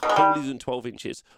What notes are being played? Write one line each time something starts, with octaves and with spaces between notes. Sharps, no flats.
B2
G#3
G3